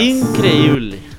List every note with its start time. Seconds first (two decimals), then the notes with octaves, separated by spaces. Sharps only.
0.21 A#2 D3
0.34 C3 D#3
0.45 A#2 D3
0.58 C3